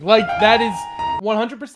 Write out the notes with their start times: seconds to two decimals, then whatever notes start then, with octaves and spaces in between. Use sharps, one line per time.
0.18 F5
0.29 G5
0.39 G#5
0.49 A#5
0.99 A#5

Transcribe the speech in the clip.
Like that is 100%